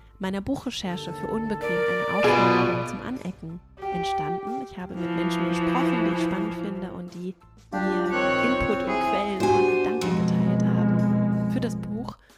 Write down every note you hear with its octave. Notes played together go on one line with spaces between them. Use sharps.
D#2 D3 A4
A#4 D5
B2 F4 G#4 B4
G4
E3 F3
G3 D4 F4 G4
D#3 C4 C#5 F#6
C4
E4 G#4
D4 F#4 G4 C5 G#5
F2 B2 G#3